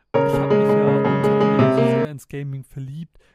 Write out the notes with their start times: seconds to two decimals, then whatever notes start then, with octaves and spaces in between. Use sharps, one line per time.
0.14 C#3 A#4 C#5
0.33 C#3
0.50 G#3
0.69 G#3
0.87 C#3
1.05 C#3
1.24 G#3
1.41 G#3
1.59 C3
1.77 A#3